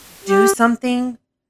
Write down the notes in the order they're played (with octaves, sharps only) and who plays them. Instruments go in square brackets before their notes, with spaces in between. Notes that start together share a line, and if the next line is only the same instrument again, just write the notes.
[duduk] G4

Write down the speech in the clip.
do something